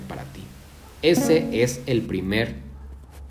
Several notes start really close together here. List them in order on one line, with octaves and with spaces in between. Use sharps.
B3 C#4 A#3